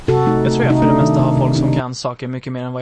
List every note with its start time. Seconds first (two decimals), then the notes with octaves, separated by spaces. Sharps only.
0.08 C3 F#4 A4
0.26 A3 D#4
0.45 A3
0.63 C3
0.70 D#4
0.82 A3 D4
1.01 D#3
1.19 C3
1.37 C3
1.55 D4 D#4